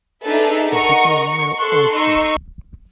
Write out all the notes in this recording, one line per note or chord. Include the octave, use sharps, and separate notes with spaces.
D4 D#4 G#4 A4 B4 E5
A#4 D#5 F#5 A#5 C#6
C#6
A4 C6 C#6 F#6
D#4 C6 C#6 E6